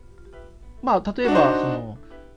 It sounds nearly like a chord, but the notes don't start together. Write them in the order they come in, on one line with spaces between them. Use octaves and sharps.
F#4 D4 D#4 C5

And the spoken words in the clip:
まあ例えばその